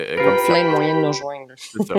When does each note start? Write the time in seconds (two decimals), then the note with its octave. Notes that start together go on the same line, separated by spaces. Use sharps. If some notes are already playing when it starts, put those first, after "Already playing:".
0.17 F4 G4 A#4 B4 G5 B5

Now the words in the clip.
comme ça. Il y a plein de moyens de nous joindre.